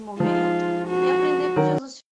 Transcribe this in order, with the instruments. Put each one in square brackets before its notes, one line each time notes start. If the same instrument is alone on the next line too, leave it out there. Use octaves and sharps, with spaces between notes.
[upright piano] F3 G#3 D#4 [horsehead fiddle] F4
[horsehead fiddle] F#4
[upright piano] D#3 F#3 C#4 F#4 A#4